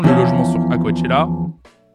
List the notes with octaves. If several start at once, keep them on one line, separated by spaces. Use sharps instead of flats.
E2 E3 F3 C#4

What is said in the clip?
le logement sur, à Coachella,